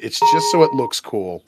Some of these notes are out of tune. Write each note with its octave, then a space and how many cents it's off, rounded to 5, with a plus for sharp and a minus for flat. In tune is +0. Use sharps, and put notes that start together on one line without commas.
G#4 +0 A#5 +0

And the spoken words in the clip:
It's just so it looks cool.